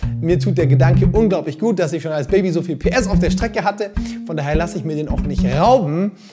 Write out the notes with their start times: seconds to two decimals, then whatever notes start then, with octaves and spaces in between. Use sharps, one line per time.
0.02 A#2
0.31 C3
0.59 C3
0.83 G#3
0.93 F#3
1.04 F3
1.15 D#3
2.29 F#3
2.84 F3
2.99 F#3
3.13 F3
3.27 F#3
3.41 G#3
3.96 A#3
4.54 G#3
5.10 A#3
5.18 G#3
5.24 F#3
5.38 F#3
5.53 G#3
5.65 C#3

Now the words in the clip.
Mir tut der Gedanke unglaublich gut, dass ich schon als Baby so viel PS auf der Strecke hatte. Von daher lasse ich mir den auch nicht rauben.